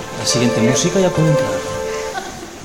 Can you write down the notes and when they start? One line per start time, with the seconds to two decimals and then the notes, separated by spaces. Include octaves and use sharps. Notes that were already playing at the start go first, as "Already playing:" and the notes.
Already playing: A4 C5
0.30 D5
1.15 C5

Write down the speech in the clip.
la siguiente música ya puede entrar.